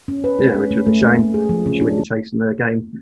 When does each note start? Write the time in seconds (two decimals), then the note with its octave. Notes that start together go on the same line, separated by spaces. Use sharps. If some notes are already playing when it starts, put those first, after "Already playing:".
0.08 C#4
0.24 B4
0.39 G#3
0.54 C#4
0.71 A3
0.87 A3
1.02 A3
1.19 A3
1.34 G#4
1.49 F3
1.66 C#4
1.81 D4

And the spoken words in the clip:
Yeah, which was a shame especially when you're chasing the game.